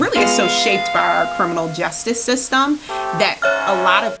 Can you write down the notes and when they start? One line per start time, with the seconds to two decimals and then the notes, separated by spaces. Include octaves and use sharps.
0.16 G#3 B3 F4 F5
2.88 A3 C4 G4
3.42 G#2 C#4 C#5 E5 F6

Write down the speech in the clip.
really is so shaped by our criminal justice system that a lot of